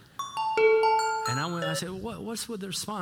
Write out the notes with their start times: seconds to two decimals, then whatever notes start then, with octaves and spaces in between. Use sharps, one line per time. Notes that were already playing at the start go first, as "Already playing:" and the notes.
0.19 C#6
0.37 A5
0.57 A4
0.83 A5
0.99 F6
1.26 E6
1.62 C#5